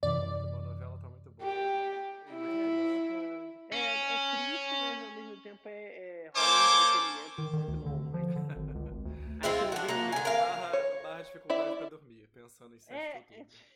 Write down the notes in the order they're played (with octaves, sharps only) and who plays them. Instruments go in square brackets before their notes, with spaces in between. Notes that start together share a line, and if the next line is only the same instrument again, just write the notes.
[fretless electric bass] F#2 C3 E3 [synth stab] D5
[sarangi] G4
E4
[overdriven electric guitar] C#4
[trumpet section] A#3 C#4 A4 C5 G#5 D6
[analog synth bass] D#3
D#3
D2
D3
F3
D3
G#1
C#2
G#1
D2
[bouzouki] G#3 C4 E4 F4
D4 F#4
A#3 F#4
D3 G#5
A#4 F5
[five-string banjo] C#5
E4 D5 E5